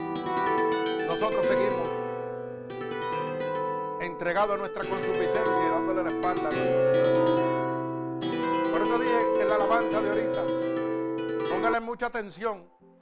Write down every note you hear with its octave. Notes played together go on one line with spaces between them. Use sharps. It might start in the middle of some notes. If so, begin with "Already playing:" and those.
Already playing: E3 G3 B3 G4
E4
F#4
G4
A4
A4
F#5
G5
A5
G5
C5
C5
B2 A3 C4 B4
G4
G4
A4
G4
A4
B4
D#5
D#3 G3 B3 C5
C5
B4
A4
A4
B2 F#3 A3 G4
A4
A4
C5
B4
F#4
E4
F#4
A4
G4
F#4
C3 F#3 A3 G4
E4
E4
D#4
E4
F#4
E3 G3 B3 E4
B4
C5
B4
G4
A4
B4
B4
C5
A4
F#4
E4
D#4
E4
B4
C3 F#3 A3 C4 B4
E4
E4
E4
G4
A4
B4
A4
G4
E4 F#4